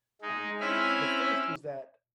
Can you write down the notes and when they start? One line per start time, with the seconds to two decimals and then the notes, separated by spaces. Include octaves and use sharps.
0.22 G#3 D#4
0.61 C4 C#4 E4 E5 B5 F6